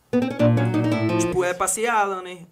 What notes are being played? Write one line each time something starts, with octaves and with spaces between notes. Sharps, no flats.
B3
C4
C#4
A#2 D4
F#3 C#4
A#2 D#4
D#4
A2 E4
F3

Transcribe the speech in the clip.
Hum, entendi. Tipo, Aí- é pra ser Alan, né?